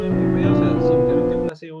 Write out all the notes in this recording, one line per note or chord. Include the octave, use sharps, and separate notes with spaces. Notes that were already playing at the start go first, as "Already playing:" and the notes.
Already playing: F#3
C2 C#4
A#2 D4
B3
F3 D4